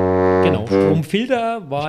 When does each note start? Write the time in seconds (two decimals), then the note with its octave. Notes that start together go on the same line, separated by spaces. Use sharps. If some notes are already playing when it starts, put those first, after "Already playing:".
Already playing: F#2
0.69 G2